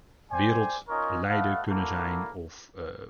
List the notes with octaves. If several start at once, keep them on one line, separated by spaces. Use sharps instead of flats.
C5 D5 G5 G#5
C#4 D#4 F4 A#4 C#5 D#5
A3 B4 D#5 F5 F#5 A5
A#3 D4 E4 F#4 A4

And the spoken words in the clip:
wereldleider kunnen zijn. Of uh,